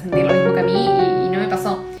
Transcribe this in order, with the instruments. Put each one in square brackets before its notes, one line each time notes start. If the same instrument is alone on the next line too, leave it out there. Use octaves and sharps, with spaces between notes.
[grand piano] C#3 F#3 C#4 D5
C#5
A#4
A#4
G4
G4
F#4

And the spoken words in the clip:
sentir lo mismo que a mí y, no me pasó.